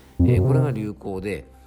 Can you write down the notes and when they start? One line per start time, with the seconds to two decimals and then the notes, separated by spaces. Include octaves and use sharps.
0.19 F2
0.28 B2
0.36 F#2
0.45 C3